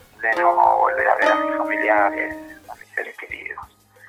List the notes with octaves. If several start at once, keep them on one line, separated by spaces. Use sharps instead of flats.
F3 G#3 C5
D4 D#4 D5 D#5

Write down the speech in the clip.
de no volver a ver a mis familiares, a mis seres queridos